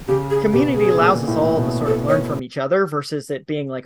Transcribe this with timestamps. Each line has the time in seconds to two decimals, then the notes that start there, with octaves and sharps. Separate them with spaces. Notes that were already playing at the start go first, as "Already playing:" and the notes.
0.08 C#3 G4
0.30 G#4
0.53 B2 G4
0.75 G#4
0.98 A#2
1.28 A2
1.57 B2
1.86 A4
2.09 C#5